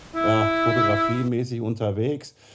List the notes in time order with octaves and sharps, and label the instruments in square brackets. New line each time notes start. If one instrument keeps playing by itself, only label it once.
[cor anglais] E4